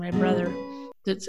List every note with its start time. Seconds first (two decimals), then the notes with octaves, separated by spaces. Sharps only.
0.12 B2 F#3 G#3 D#4
0.43 C#4 B4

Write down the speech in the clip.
my brother that's